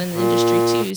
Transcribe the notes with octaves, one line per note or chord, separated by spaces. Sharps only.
A#2